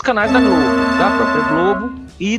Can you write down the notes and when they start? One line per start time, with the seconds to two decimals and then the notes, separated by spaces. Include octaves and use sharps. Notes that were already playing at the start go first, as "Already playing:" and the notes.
0.23 E2 G#3 A#3 C4 C#5 D#5 E5 A5